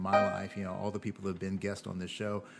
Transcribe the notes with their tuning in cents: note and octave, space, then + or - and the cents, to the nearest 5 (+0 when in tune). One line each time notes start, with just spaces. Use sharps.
D#5 +0 G5 +0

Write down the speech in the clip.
my life. You know, all the people that have been guests on this show.